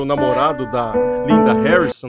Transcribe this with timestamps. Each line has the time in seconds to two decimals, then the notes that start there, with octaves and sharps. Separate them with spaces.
0.17 D4
0.94 B3
1.30 A3
1.69 B3